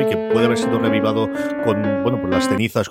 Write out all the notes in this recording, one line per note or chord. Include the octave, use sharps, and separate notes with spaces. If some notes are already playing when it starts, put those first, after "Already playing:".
Already playing: A3
A3
A#3
C4
C#4
D4
D4
C#4
C4